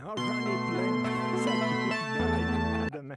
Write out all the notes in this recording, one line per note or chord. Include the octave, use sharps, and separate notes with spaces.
B2 C6
A3
B2
A3
B2
B5
A3
A3 A5
E2
E2